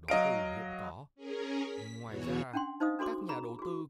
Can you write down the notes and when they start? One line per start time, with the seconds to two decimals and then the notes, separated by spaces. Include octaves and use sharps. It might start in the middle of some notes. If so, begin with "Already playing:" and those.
0.08 F#3 D#5 F5 D7
1.15 C#4 G#4 A#4
1.65 B6
2.04 E2 B2 E3 F#4 C#5
2.53 C#4 D4 F#5 G5 C6
2.80 D#4 C5 D#5 F5 D#6
2.99 D4 F#4 A4 C6 D6
3.29 G#4 A#5 B5
3.59 F#4 G#4